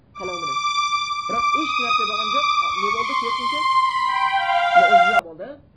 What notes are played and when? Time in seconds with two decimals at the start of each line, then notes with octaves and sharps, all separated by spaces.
0.13 D6
0.40 D6
1.26 D6
1.53 D#6
2.09 D6
2.66 C#6
2.94 C6
3.22 C6
3.78 B5
4.05 G5
4.35 F5